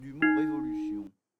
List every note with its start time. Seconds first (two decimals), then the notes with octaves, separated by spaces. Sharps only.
0.22 D#4